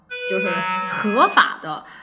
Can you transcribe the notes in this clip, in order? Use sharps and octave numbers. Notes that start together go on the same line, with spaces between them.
B4
F#3
G#5